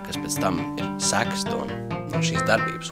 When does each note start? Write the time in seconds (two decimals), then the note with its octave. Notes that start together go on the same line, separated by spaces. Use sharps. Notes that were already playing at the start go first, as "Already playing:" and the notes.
Already playing: G3
0.14 D3
0.36 D3
0.58 D3
0.79 G3
1.02 G3
1.24 G3
1.46 A#3
1.68 A#2
1.91 F3
2.13 E3
2.35 C4
2.58 C4